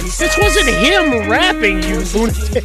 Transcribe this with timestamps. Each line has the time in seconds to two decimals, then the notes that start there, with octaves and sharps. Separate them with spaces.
0.20 D#5
1.21 D#4